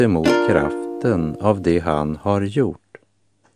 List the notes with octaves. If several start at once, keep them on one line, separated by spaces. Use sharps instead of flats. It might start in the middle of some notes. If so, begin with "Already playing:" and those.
D4 F4 A#4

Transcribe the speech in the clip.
emot kraften av det han har gjort.